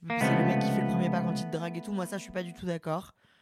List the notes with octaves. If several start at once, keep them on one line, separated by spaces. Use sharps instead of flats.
A#3
C#2 C3 F3 A3 B3